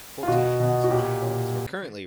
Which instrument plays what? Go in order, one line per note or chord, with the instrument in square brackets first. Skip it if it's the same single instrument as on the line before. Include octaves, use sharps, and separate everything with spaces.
[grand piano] F4
B2 F#4
B2
F#4
A#2 G4
A#2